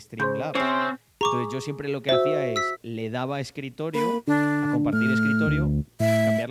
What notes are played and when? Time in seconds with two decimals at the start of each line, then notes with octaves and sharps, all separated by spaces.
0.20 C#3 C5 C6 G6
0.55 C3 C4 C#4 C#5
1.21 G#4 A#5 C#6 D6
2.09 F#4 C5 E5 E6
2.56 E6 B6
3.95 A#3 B5
4.27 D3 D4
4.93 A2 F6
5.47 D2
6.00 A2 E5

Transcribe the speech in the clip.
Streamlabs. Entonces yo siempre lo que hacía es, le daba escritorio, a compartir escritorio, cambiar